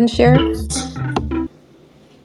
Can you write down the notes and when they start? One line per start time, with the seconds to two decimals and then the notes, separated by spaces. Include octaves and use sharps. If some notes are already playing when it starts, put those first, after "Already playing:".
Already playing: D3
0.14 D2
0.35 D2 E4 A4
0.55 D2
0.76 E3 C4
0.96 C3 C4
1.04 D4
1.18 D2
1.31 C4 E4